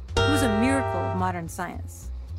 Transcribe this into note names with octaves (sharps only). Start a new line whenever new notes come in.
G2 G4 A#4 E5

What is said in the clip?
It was a miracle of modern science.